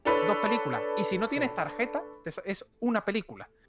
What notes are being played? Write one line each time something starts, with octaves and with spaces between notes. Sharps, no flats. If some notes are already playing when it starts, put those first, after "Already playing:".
D4 A4 B4 C#5